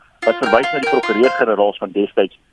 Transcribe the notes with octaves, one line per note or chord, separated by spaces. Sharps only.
F4
A#4 G5
F4
A#4 G5
F4
C5 F5